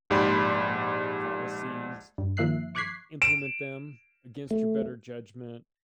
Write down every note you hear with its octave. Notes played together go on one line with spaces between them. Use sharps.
A#1 G#2 G4 D5 B5 C6
G2
D#3 F3 A#3 E5 F#6 C7
C#6 D6 F#6 G#6 B6 C7
D7 E7
A3